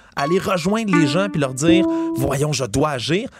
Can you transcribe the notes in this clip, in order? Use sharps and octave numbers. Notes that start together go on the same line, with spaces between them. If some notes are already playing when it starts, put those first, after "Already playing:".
C#6
D4
E4